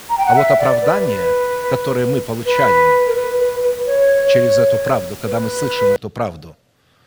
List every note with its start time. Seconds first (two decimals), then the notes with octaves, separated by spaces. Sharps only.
0.10 A#5
0.18 G5
0.26 F#5
0.36 E5
0.59 D5
0.82 B4
1.06 B4
2.46 B4
3.07 A#4
3.16 B4
3.39 B4
3.63 B4
3.86 C#5
5.26 B4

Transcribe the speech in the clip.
А вот оправдание, которое мы получаем через эту правду, когда мы слышим эту правду,